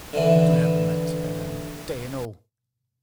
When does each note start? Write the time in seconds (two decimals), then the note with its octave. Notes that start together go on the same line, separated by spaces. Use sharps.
0.13 D3 E3